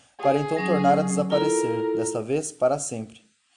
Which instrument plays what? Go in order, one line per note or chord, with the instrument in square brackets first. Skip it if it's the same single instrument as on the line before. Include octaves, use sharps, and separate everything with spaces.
[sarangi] G#4
[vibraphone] F#3 C#4 D#6
[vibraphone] E4 F4 A4 [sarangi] A#4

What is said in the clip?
para então tornar a desaparecer, dessa vez para sempre.